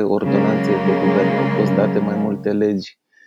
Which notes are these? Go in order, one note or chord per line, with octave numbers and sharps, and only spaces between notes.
C#3 F#3 G#3 A#3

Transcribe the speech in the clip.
ordonanțe de guvern, au fost date mai multe legi,